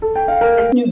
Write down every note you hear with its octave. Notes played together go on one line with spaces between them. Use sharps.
A4
G5
F5
A#4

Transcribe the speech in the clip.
This new